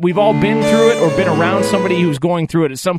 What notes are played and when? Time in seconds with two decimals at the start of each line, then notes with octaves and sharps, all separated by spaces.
0.14 D3 A3 D4
0.61 D5
1.07 A2 E3 G#3 B3 C#5
1.55 B4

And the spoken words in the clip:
We've all been through it or been around somebody who's going through it at some